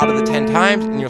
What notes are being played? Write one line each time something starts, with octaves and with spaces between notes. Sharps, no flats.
A3 D6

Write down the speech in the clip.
out of the 10 times, and you'll